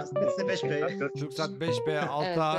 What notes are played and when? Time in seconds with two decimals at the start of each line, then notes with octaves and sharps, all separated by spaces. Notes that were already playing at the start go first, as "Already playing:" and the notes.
Already playing: F#4
0.12 C#3 D5
0.28 C#5
0.37 G3 B4
0.52 A#4
0.63 C#3 G4
0.89 G3
1.15 C#3
1.42 G3
1.68 A#2 B4
1.78 A#4
1.87 G4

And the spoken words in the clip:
Kısmetse e, 5 tekrar B'ye. görüşürüz. TürkSat 5B, Altağ.